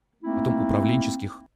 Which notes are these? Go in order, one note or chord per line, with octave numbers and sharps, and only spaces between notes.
A3 A#3 C4 D#4 E4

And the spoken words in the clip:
потом управленческих.